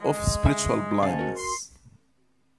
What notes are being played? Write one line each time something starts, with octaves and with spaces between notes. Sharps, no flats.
G#3
C#2 E5 G#5
C2 G#2 D3 C#4 F5 A5
F#4 A#4
C6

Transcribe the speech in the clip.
of spiritual blindness.